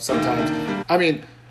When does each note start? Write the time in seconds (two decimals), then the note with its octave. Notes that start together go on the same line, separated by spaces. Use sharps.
0.09 D2 C3 D#3 A#3
0.38 D#3 A#3 D4
0.67 G3 A#3 D4